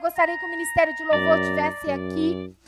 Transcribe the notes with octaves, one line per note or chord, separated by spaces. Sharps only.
A#5
F#2 D5
F#2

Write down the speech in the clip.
gostaria que o Ministério de Louvor estivesse aqui.